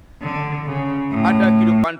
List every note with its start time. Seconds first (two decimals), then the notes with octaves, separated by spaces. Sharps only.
0.22 D3
0.66 C#3
1.11 A2